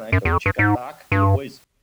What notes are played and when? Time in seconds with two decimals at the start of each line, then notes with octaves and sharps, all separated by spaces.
0.12 F#2
0.25 E2
0.33 F2
0.46 G2
0.59 G#2
1.12 G2